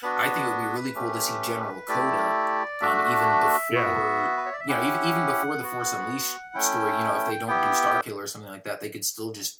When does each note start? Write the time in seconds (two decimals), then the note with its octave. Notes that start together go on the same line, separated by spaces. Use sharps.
0.03 B3 D4 F#4 B4
0.95 A3 C#4 G4
1.88 A3 E4 G4 D5
2.81 A3 D4 F#4 E5
3.76 B3 F#4
4.37 B4
4.46 C#5
4.53 D5
4.60 E5
4.68 C#4 E4 G4 F#5
5.61 B3 F#4
6.54 A3 C#4 E4 G5
7.47 B3 E4 G4 G5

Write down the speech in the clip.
I think it would be really cool to see General Kota um, even before, you know, even, even before the Force Unleashed story. You know, if they don't do Starkiller or something like that, they could still just